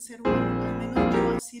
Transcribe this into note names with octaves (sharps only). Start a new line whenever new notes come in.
A#1 A#2 G3 C4 G#4 C5
A#1 A#2 G3 C4 F4 G#4
G4 A#4